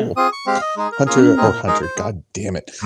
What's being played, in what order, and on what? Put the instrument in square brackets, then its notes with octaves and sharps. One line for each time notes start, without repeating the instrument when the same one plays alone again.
[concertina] C4 F4 G#4 D#6
C#6
G#3 C4 G4 F5
D#5
G#3 D#4 G#4
A#4
A#3 C#4 F4 G#4 A#4
C4 D#4 G#4
G#3 D#4 G#4 A#4
C5
G#3